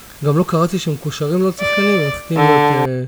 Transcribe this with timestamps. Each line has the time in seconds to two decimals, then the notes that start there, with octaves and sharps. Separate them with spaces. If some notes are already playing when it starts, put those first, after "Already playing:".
1.60 D5
2.36 D3